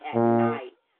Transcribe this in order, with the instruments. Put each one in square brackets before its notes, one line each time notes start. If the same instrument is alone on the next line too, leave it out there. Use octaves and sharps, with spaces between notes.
[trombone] A#2